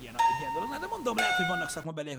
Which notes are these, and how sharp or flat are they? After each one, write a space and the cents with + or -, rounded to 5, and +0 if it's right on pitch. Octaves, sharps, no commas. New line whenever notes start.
A#5 -20
F#5 -30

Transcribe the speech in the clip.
ilyen, egy ilyen dolognál, de mondom, lehet, hogy vannak szakmabeliek,